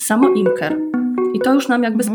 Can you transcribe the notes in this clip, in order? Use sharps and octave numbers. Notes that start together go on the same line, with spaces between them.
F#4
B4
D#4
B3
F#4
B4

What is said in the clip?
samo imker. I to już nam jakby mhm.